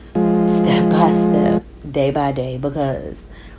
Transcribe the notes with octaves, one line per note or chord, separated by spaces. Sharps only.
F3 G#3